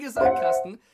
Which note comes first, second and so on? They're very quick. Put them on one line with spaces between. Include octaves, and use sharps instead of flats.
E5 C5 F#5